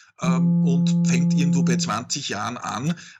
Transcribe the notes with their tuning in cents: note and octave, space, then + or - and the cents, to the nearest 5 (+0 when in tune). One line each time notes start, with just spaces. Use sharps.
F3 -30